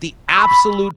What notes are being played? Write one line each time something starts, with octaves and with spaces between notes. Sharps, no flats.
A6
E6
C#6
B5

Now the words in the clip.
the absolute